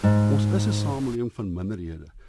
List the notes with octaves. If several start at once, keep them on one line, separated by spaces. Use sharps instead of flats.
G#2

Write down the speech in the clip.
Ons is 'n samelewing van minderhede.